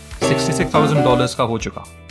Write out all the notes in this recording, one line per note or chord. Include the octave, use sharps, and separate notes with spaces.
C3 D#3 G4 C#5 A5
F3 A3 B3 C4 F5
D4 F#4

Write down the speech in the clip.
sixty six thousand dollar का हो चुका।